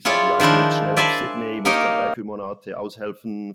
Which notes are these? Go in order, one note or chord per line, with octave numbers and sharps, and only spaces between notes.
E4 F4 G#4 C#5 D5
D#3 F3 D4 E4 C5
D5 E5 G#5 A5 B5 C6
A#3 D#4 G4 A#4 C#5 D#5